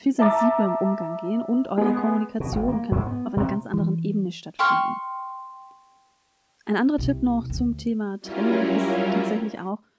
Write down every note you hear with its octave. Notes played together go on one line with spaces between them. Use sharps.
E5 A5 A#5 D6 A6
G#3 B3
B2
G#1
A#3
G#2
B3
C3
E3
G5 C6 C#6 F6
C2
D2
F#3 G3 C#4 E4 F4 A#4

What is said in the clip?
viel sensibler im Umgang gehen und eure Kommunikation kann auf einer ganz anderen Ebene stattfinden. Ein anderer Tipp noch zum Thema Trennung ist tatsächlich auch,